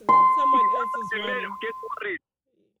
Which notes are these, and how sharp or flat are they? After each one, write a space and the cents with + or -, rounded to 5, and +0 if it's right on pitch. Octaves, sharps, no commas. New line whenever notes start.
C6 -15